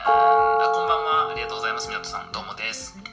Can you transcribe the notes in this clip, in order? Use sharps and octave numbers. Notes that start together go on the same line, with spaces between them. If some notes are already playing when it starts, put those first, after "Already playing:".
A4 F5 G#5 C#6 F6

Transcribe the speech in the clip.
あこんばんは。ありがとうございます。湊さんどうもです。